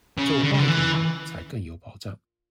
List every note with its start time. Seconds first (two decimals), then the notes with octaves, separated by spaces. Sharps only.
0.18 C#3
0.43 D3
0.51 C#3
0.59 D3
0.68 E3